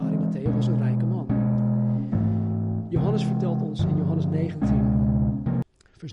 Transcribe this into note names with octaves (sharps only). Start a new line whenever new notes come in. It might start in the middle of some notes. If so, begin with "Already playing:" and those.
Already playing: C3 E3 G#3 C4
B2 G#3 C#4
B2 G#3 C#4
G#2 E3 A3
C3 E3 G#3
G2 D3 F3
C#2 B2 G#3 C#4
C3 F3 A#3